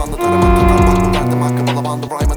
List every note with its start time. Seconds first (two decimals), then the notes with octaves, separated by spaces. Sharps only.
0.20 F#2 F4
1.21 B2